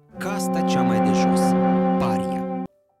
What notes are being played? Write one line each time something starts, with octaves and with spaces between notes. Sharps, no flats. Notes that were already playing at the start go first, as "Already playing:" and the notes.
F#3 C4